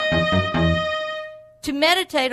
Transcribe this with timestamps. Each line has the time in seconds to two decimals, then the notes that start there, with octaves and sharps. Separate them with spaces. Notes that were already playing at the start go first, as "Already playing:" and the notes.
Already playing: D#5
0.12 E2
0.32 F#2
0.54 E2 D#5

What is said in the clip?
on. To meditate